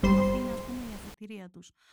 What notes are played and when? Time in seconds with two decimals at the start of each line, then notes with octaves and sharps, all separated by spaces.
0.03 G1 G3 C5 C6